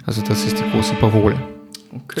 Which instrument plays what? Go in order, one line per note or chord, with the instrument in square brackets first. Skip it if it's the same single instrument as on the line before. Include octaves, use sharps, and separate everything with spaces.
[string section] G#3 A3 D4